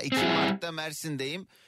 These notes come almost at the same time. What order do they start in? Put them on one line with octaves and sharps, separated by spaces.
C4 G#4 E4 G3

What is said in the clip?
2 Mart'ta Mersin'deyim.